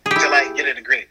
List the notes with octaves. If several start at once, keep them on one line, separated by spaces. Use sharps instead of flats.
E4 G4 G#4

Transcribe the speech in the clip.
to like get a degree.